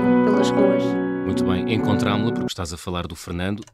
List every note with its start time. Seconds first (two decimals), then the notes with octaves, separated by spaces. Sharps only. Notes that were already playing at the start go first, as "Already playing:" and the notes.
Already playing: B2 F#3 B3 B4
0.33 B2 F#3 C#4 C#5
0.57 C#4 C#5
0.81 B2 F#3
1.30 B2 F#3
1.78 B2 D3 F#3 D4
2.27 B2 F#3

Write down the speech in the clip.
pelas ruas. Muito bem, encontrámo-la porque estás a falar do Fernando.